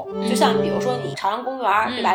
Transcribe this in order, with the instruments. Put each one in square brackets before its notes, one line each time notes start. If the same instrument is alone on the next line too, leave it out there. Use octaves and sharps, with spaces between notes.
[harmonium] G4
G3 A4
C#3
D5
C#3